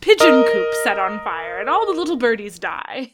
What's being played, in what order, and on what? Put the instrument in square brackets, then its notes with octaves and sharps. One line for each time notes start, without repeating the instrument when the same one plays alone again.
[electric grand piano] A#4 D#5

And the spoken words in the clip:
pigeon coop set on fire, and all the little birdies die.